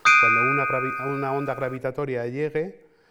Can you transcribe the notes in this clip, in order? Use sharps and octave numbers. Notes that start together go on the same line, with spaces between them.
D#6 F#6 G6 C7 D7 D#7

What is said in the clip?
Cuando una, onda gravitatoria llegue,